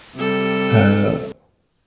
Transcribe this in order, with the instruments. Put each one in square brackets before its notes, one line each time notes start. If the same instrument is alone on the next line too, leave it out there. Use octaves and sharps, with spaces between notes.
[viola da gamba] C3 G3 A4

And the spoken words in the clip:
eh,